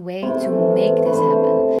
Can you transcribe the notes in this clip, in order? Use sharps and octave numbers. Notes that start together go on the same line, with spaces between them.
C3 C5
A3
E3
C3
C3
A3
B4
G2 C5
A3
E3